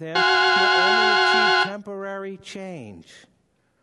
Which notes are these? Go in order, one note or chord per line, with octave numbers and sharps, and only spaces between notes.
F#4 F5 G#5 C6